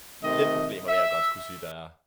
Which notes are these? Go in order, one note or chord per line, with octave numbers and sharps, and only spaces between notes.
C3 D#3 A3 D#5
E5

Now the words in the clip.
lidt problemer, vil jeg godt kunne sige, der er,